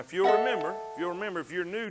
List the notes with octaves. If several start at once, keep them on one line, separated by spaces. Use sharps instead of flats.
A4 D#5 E5 F#5